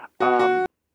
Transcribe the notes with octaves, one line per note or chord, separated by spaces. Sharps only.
F#4
F#4